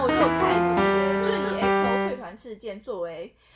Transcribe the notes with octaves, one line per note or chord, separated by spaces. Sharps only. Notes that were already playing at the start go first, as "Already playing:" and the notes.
Already playing: E2 C#3
D#4
E3 E4
F#4
F3 F4
G3 G4
G3 G4
G3 G4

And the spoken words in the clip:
我觉得我太气了，就是以 XO 退团事件作为。